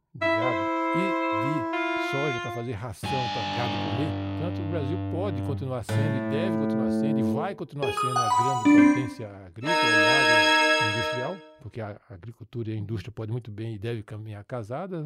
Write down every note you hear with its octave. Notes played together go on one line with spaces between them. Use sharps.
E4 E5
C5
F4
G2 G#5
A2
G#4
D#6
F#5
B5
D4
C4
D#4 A#4 E6 G#6